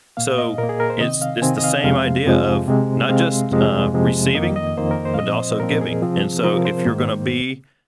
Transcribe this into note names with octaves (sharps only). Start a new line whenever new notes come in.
A#2 A#3 F5
D#5
A#2 A#3 A#4
G#4
A#4
C5
C3 D#3 C4 D#5
F5
C3 D#3 C4 G#5
D#5
F5
F2 C3 F3 G#3 F5
F2 C3 F3 G#3
C3 G#3 C4
C3 G#3 C4 F5
F2 C3 F3 G#3
F2 C3 F3 G#3
F2 D#3 A#3 D#5
D#5
F2 D#3 A#3 C5
A#4
C5
F5
A#2 F3 C4 D#5
C5
A#2 F3 C4 A#4
G#4
C3 F3 C4
C3 F3 C4 A#4
C5
G#2 D#3 A#3